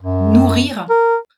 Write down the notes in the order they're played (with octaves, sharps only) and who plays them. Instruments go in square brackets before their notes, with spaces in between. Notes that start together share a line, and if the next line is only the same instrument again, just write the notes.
[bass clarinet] F#2
A#4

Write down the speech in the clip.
nourrir